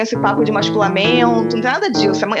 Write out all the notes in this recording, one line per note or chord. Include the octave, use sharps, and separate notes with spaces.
A2 C#3
D3
E3
F3
A#2 E3
A2 D#3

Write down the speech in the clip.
esse papo de masculamento, não tem nada disso. É,